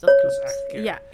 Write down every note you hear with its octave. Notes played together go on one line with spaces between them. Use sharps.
C#5